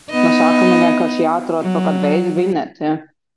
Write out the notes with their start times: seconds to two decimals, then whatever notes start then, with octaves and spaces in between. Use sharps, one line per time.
0.10 B3 D#4 D#5
1.61 F#3